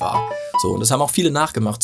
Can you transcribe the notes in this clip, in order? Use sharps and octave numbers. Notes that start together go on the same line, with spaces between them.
G#5
A4 G#5 B5
D5
B5